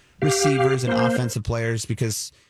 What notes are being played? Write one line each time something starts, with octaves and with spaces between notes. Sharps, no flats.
G4 F5
A#3 C5